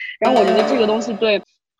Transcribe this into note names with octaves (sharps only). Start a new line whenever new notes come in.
A3
F3
A3
D3
C#3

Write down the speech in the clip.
然后我觉得这个东西对